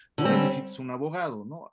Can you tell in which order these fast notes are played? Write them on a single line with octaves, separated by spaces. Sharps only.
D3 C#4 C4 G3